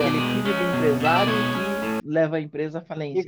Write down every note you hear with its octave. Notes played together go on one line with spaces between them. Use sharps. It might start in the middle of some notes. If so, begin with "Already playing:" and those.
Already playing: B2 D5
G#3
C#4
B2
B2 E5
D5
G#3 C#5
C#4
A2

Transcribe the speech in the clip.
aquele filho do empresário que leva a empresa à E falência.